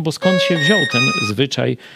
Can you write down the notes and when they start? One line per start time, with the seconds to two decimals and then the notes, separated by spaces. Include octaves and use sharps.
0.22 C#5
0.58 A#6
0.92 D#6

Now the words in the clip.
bo skąd się wziął ten zwyczaj